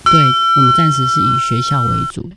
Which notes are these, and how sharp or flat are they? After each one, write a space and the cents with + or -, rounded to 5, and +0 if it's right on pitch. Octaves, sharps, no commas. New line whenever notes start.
E6 +40